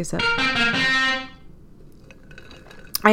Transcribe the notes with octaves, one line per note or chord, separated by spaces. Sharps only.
A#4
C4
A#3
C4